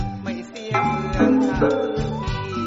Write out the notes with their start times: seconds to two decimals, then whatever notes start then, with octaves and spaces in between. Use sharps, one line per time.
0.74 G4 G#5 C6 E6 C7 D7
1.19 A3 C4 D4 G#4 B4
1.61 D4 A4 A#4 C5 C#5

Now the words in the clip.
ไม่เสียเมืองถ้าพื้นที่